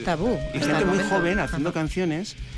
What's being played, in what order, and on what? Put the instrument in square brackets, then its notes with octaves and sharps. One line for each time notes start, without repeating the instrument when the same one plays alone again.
[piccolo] D#5
[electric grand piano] G#3 C#4 A4 [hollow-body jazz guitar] D4 [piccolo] G6